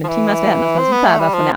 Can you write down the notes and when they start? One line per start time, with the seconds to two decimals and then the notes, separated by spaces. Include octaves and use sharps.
0.04 F3
0.08 E3
0.78 C4
0.92 B3
1.05 A3
1.20 G3
1.33 F3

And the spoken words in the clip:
den Teammaßwerten, das war super, aber von der